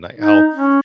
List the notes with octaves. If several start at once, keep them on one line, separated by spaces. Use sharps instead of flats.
D#4
C#4